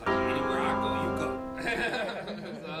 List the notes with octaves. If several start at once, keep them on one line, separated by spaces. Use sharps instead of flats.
F#2 G#3 C4 E4 G4 D#5 D6 F6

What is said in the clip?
like, anywhere I go, you go. so I